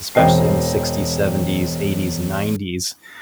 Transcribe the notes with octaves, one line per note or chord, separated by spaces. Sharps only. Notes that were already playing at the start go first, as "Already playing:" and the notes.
E1 C4 D#5 G5 C7